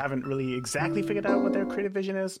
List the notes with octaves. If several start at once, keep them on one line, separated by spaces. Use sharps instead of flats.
E6
D3 D4 E4
B3 C#4 D4 F4 G#4 C5